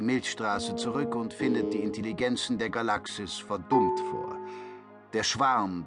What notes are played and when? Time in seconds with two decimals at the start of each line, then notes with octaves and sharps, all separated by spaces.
0.52 A#3
1.40 G#2 A4
3.72 F#4 A5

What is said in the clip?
Milchstraße zurück und findet die Intelligenzen der Galaxis verdummt vor. Der Schwarm